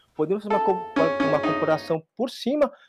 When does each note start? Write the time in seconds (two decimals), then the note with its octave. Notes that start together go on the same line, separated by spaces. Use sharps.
0.50 A4
0.96 C#4
1.20 C#4
1.43 D#4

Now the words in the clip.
podemos fazer uma, uma comparação por cima